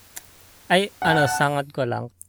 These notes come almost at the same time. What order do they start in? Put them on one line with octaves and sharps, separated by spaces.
F#5 F#6 A5